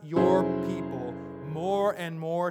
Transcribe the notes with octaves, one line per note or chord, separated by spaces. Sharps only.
F1 F#3 C#4 E4 G#4 C5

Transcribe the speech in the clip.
your people more and more